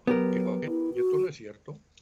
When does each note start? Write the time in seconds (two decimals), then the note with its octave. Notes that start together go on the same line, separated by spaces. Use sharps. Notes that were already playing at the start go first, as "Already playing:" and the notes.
0.07 F#3 B3 G4 A#4
0.68 E4
0.94 F#4